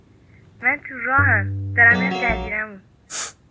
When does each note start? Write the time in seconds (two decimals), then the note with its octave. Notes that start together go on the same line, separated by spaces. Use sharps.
1.18 G2
1.91 B1 A#3
2.11 F#3 A#3
2.29 A#1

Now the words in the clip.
راهم. دارم میرم جزیرمون